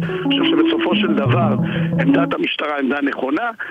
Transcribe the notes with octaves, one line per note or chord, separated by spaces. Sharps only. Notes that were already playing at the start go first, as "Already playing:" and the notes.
Already playing: E3
F#4
C#4
E4
E4
E4
G#3
G#3
B2
G#3
E3
E3
E3
C#4